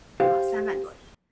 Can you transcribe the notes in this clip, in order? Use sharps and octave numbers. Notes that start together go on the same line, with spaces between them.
G4 C5 F5